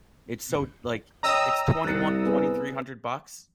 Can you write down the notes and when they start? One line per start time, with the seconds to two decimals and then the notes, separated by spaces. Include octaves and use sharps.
1.23 C#5 D#5 G5 A#5 D#6 E6
1.85 C2 F#6 A6 C#7
2.23 B3 G#4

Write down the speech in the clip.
It's so like it's 21 2300 bucks.